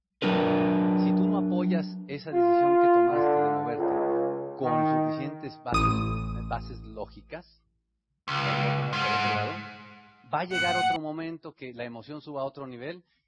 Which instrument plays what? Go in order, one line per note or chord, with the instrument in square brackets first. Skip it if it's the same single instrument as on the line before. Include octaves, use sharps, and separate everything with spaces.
[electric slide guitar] F#3 D4 A#4 B4
[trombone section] F4
D3
C#2
D#3
[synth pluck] A1 D#6 D#7
[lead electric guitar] C#2
G#2
[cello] F#5